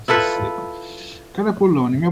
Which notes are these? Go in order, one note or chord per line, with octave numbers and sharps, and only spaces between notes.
E4 F4 A4 B4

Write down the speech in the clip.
sì sì. Cade Polloni mi ha